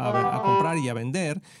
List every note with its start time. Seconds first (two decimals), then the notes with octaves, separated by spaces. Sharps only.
0.04 G#3
0.13 G4
0.23 B3
0.33 A3
0.42 G3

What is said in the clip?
comprar y a vender